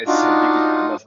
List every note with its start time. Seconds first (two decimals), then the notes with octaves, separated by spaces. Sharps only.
0.07 D4 D#4 F4 F#4